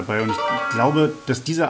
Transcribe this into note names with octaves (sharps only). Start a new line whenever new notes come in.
E5
A#4
D5
G4
C#4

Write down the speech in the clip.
dabei und ich glaube, dass diese